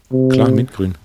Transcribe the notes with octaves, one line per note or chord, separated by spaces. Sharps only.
C3